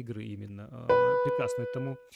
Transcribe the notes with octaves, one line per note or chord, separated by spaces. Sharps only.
B4